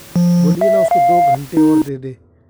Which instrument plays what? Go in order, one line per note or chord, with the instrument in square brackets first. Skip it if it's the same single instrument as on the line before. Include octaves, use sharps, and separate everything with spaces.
[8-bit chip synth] F3
E5
F5
D#4